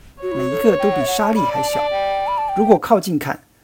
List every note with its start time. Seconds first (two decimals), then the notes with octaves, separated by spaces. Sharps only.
0.22 F#4 C#5
0.32 E4
0.37 F#4
0.51 A4
0.65 B4
0.79 G5
0.93 F#5
1.01 E5
1.07 F#5
1.21 A5
1.35 D5 B5
1.54 A5
1.73 A5
1.91 G5
2.27 B5
2.38 A5
2.49 G5